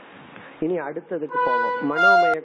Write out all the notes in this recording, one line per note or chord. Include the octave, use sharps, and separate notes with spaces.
B4
F5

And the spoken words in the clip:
இனி அடுத்ததுக்கு போவோம். மனோமய